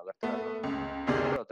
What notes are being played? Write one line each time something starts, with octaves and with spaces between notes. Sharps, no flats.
A3 B3
C#2
F#1 D2 C3 D#3 G#4 D5